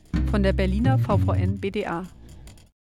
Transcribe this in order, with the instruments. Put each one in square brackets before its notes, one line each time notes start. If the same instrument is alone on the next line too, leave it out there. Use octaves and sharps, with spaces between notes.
[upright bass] C2 D#4
A#2
F#2 A2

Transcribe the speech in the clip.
von der Berliner VVN BDA.